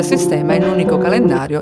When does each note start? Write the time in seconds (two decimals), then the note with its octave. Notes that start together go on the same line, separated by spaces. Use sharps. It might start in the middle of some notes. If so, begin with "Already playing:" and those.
Already playing: D3 F3
0.12 F3
0.49 F#3 D5
0.86 F#3 B4
1.23 F3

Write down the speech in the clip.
a sistema in un unico calendario